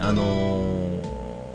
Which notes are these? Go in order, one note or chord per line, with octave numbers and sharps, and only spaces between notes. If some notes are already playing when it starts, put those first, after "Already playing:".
B4
D5
E4